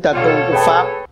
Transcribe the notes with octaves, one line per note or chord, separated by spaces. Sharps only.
B2 G3 F4 A4 C#5 F5
G#4 B4 G5 A5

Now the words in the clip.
ta tu cái pháp